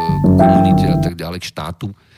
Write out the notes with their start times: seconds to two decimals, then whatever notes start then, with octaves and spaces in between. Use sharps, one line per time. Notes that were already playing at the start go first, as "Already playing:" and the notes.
Already playing: A5
0.08 G1
0.24 F#2
0.39 E3 E5 G5
0.56 F#2
0.71 G1
0.87 E3